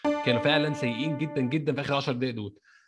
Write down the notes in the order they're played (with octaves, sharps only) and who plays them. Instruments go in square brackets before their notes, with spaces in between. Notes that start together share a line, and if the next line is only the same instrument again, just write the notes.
[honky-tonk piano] D4